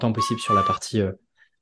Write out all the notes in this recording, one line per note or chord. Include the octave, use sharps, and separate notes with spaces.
C#6
D6